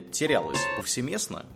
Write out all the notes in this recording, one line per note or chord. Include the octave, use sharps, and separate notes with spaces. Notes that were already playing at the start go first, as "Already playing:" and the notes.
A#5
C5 C#5 A5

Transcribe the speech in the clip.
терялось повсеместно,